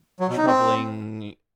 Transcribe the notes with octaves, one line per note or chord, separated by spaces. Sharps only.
F#3
B2
D#4
C4